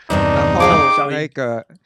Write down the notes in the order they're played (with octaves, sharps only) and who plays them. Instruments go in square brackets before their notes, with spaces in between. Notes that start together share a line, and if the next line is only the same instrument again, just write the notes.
[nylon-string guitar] E2 G2 C3 [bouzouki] D#3 C4 D4 [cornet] D#4
[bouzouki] G#4 F5 G5 [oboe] D6